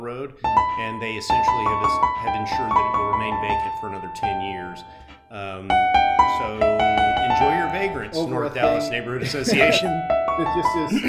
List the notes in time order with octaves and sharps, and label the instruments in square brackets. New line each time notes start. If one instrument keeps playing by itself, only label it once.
[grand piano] A5
B5
A5
B5
C#6
C#6
B5
G5
A5
C#6
B5
C#6
B5
A5
A5
G5
F#5
G5
B5
E5
F#5
F#5
F#5
A5
G5
E5
E5
F#5
E5
C#6
A5
B5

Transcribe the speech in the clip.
road, and they essentially have have ensured that it will remain vacant for another ten years. Um, so enjoy your vagrants, Over North Dallas Neighborhood Association. That just is,